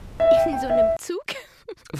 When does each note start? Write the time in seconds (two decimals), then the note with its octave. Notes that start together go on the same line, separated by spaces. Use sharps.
0.20 E5
0.37 G5
0.53 G5
0.70 E5